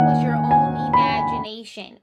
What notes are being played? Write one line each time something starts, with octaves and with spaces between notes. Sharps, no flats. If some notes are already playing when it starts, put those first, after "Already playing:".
Already playing: D#3 A#3 F#5 G#5
G#5
B5